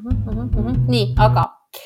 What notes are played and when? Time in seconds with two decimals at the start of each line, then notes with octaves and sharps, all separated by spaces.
0.11 G#2
0.32 A2
0.53 A#2
0.74 B2
1.17 B2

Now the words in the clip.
-hmm, mm -hmm. nii, aga